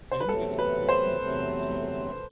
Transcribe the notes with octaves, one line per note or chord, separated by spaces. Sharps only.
C5
B4
E2 C3 F#3 A3 C4 A4
B4
C5
E2 C3 F#3 A3 C4